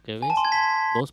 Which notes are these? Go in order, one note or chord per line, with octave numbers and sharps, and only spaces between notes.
G#5
A5
C6
G#6
B6